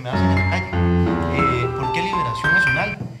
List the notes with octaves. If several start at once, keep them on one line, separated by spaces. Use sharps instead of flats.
F#2
C7
F2
E2
E6
G4
A5
C6
G6
D7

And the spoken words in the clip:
me hacen en la calle. Eh, ¿Por qué Liberación Nacional?